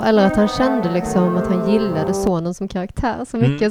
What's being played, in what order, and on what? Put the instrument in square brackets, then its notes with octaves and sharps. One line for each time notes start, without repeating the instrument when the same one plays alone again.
[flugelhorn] C4 [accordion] D#4
[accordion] B3
[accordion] A3 [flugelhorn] B3
[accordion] F#3
[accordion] D#3 [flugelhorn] A3
[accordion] C3
C3
[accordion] G2 [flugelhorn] G3